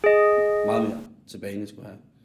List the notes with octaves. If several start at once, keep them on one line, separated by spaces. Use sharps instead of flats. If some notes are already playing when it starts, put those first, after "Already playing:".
G#4 D#5